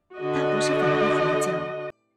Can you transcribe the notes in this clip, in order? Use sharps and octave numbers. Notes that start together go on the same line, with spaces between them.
D3 F#4 D#5